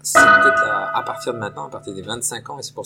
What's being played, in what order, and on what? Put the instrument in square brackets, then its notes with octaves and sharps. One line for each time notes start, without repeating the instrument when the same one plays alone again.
[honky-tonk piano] E5 D#6 F#6